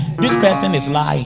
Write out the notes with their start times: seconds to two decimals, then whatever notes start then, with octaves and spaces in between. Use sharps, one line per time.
0.18 E3
0.29 A#2
0.40 G#3
0.51 C#3